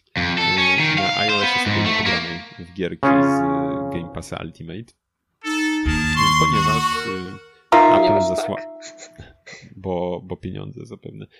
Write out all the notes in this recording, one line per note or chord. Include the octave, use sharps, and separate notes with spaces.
F2
A4
C#4
D#3
F5
C5
B3
G#2
A3
A#3
C#3 C#4 F4
D#4 A4
D#2 G#4 A#4 A5
C6 C#6
F#4
A#4
D#4 F4 A#4 E5